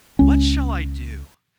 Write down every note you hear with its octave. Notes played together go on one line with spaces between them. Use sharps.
C#2 C#4